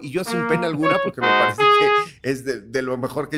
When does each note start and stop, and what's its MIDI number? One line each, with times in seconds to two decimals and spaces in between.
0.27 0.66 58
0.82 1.06 73
1.21 1.48 56
1.21 1.48 63
1.21 1.48 66
1.21 1.48 72
1.59 1.99 68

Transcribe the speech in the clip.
Y yo sin pena alguna, porque me parece que es de, de lo mejor que